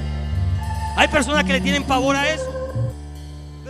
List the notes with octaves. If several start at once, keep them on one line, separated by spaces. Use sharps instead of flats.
F#2
A5
F#3
C#4
C5
A#2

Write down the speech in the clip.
Hay personas que le tienen pavor a eso.